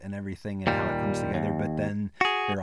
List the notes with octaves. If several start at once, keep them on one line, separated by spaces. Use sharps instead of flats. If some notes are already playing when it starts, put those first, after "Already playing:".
D#2 A#2 G3
D#2
F#4 G#4